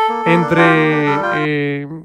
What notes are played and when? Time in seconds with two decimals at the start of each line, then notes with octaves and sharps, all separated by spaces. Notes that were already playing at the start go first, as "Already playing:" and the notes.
Already playing: A4
0.09 A#3
0.25 A#3
0.41 D4
0.57 F4 G4
0.74 A#3
0.90 D4
1.06 G3 A4
1.22 F4 G5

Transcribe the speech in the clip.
entre, eh,